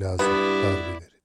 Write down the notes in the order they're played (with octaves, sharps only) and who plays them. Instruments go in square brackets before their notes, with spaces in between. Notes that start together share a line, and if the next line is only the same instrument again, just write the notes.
[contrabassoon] G2 [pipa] B3 [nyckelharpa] E4 D5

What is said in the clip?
lazım darbeleri.